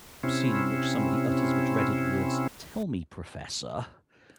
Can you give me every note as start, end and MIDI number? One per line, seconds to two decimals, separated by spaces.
0.23 2.47 48
0.23 2.47 60
0.23 2.47 61
0.23 2.47 64